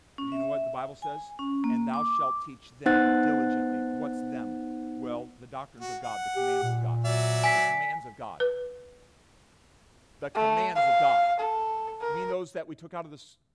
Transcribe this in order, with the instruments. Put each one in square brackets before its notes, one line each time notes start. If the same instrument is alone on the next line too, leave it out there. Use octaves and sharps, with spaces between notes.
[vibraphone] C#4
E5
G#5
C#4
A#3
D6
[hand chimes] B3 D#4 C5 F#5 F#6 A6
[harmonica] F#4
F#5
[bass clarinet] G4
A#2
[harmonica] F#3 D5 E5
[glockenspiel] G#5 B6
[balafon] B4
[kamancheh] A3
F5
A4
A#4